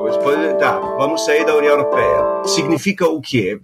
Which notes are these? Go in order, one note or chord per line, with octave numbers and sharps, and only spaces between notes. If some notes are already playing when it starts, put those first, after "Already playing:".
Already playing: G3 A3 E5
E4 D5 G5
G3 E5 A5
E4 C6
A5
G5
E5 A5
A3
E4
A3 D5 G5
E4 A4 D5
G3 G4 C5
E4
G3 G4